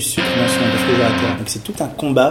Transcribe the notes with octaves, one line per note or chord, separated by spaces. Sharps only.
F#2 C4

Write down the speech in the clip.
sucre dans son réfrigérateur. Donc c'est tout un combat